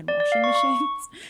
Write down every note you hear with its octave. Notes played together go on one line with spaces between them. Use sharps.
D5
D5
F5
C#6
C#6